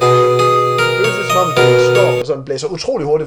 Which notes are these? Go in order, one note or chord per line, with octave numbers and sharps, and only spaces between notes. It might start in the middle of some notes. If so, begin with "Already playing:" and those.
B2 G#4
G#4
A#4
C#5
D#5
B2 A#4
C#5